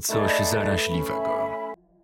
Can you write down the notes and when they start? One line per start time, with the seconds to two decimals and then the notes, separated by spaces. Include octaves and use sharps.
0.09 A3 D#4 G#4 B4 D5
0.90 C#4 E5 B5